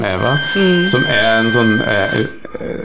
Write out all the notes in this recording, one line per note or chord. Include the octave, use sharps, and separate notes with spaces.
G6 C7